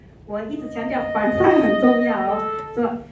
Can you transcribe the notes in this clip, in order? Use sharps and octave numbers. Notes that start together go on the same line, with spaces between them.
D#5
A4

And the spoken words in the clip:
我一直强调防晒很重要哦，是吧？